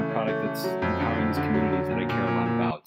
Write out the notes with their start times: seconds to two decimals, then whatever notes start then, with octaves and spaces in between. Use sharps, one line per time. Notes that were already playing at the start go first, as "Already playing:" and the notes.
Already playing: C#3 E3 A3
0.10 C#4
0.27 A3
0.46 A3
0.64 F#3
0.82 F2
1.00 D3
1.18 F2
1.37 D3
1.54 F#3
1.72 F#3
1.90 A#2
2.09 A#2
2.27 A#2
2.46 A#2